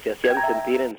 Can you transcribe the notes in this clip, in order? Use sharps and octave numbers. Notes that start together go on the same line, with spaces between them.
G#6
G5
A#5
E5